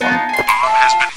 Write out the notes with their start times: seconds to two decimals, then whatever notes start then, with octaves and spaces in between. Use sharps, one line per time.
0.01 B3 D#4 F4 A5
0.29 G#5 C6
0.63 E5 A5
0.84 F4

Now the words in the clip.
on. Bomb has been